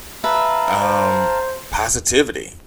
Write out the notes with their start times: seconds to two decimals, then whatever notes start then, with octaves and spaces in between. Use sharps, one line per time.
0.24 B4 E5 F5 A5 A#5
0.82 C5